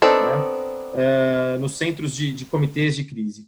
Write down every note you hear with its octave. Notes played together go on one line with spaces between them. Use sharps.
B3 C4 D4 D#4 A4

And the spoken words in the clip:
né? É, nos centros de, de, comitês de crise.